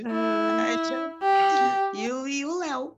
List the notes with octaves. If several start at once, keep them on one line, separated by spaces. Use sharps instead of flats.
E4
G4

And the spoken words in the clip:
É, já, e o, e o Léo.